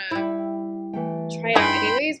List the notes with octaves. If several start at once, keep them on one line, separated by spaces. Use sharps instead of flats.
G3 E4
E3 A3 G5
G2 E3 D#4 G#4 G5 B5 C6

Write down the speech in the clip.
to try it out anyways.